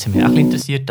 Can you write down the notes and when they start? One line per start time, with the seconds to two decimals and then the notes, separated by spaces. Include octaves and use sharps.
0.14 B1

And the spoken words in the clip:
es mich auch interessiert,